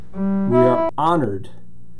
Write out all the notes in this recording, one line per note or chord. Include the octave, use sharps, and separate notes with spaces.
G3
E4